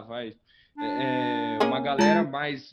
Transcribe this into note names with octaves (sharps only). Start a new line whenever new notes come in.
D4
A#3 C#4 G#4
G#3 F4 A5 A#5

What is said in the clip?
vai, é, é, uma galera mais